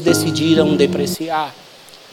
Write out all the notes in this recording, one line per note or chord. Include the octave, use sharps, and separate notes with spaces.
G#2 D#3 G#3 F6
F#1 F#2 F3